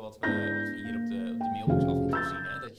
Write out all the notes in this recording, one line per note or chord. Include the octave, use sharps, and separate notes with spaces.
G#2 B3 D4 E4 G6 A#6
A#3
G5
F1 F2 C#3 F#4 F5
E6 G6 A6